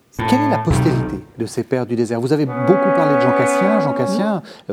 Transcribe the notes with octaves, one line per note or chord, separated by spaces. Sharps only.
A2
B1 C3 D#3
B3 C#4